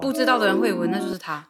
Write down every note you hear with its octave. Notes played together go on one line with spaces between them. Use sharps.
D#4 C#5 E5
G#4 C5 D5 G5 B5 E6
C4 E4 F#4
G#3 A#3 C#4 E4 F4
F#5
A#3 C#4 F4 G4 D#5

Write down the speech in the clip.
不知道的人会以为那就是他。